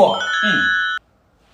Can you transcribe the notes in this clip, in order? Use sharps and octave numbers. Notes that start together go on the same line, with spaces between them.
G7
E6
F#6
A6
G#6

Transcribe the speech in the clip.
are. Mm.